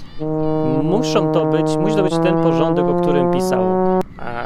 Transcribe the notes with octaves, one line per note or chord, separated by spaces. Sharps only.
D#3
D#3
E3
F3
F#3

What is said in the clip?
Muszą to być, musi to być ten porządek, o którym pisał